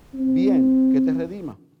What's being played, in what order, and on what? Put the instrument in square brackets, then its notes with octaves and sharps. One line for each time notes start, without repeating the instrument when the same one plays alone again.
[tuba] C4